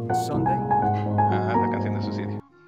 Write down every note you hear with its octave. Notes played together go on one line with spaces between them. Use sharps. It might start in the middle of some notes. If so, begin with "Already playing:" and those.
Already playing: A#2 G#3
F3 F#5
C2
G#5
G#3
G#5
G#2 F#5
G#2
G#5
F#3
A#3 A#5
G#2
G#2